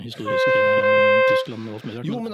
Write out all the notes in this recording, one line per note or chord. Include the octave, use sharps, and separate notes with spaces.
C5
C5